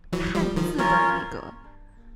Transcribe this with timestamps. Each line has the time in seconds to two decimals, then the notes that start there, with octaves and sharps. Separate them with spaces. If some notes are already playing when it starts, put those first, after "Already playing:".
0.12 E3 F#3
0.35 F3 G3
0.56 D#3 F3
0.78 E3 F#3 C#4 F4 A#4 C#5